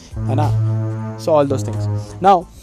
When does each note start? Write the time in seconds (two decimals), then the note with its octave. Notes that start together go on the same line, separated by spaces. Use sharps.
0.16 A2
1.50 G#2